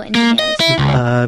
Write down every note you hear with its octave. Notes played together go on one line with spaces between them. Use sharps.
A#3
D#5
E4
C#2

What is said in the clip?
engineers? Uh,